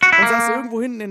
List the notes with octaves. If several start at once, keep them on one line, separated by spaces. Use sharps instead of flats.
F#4
E4
A#3